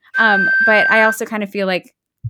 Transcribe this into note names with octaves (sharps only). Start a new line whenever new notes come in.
G6